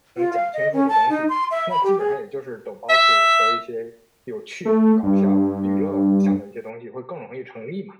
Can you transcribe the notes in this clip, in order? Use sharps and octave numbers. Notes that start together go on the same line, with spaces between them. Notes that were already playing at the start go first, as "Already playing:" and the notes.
F4
F5
D#5
C#4
A5
D#4
C6
E5
B5
G4
G#4
E5
A3
G2